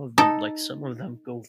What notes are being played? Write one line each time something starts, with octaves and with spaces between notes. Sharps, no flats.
D#4 A4